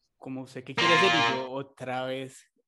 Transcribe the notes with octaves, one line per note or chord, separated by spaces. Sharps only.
A#3 F4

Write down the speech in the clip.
como sé qué quiere ser y yo otra vez